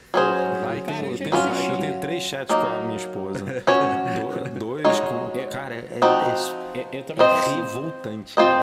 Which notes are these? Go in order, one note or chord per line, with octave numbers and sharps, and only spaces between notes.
F#3 C#4 G#4 C5
F#3 C#4 F4
F#3 A#3 D#4
C#4 F#4 C#5
G#3 D#4 F#4 C#5
F3 C4 D#4 F#4
C4 F4 C5 D#5
C4 F4 C5 D#5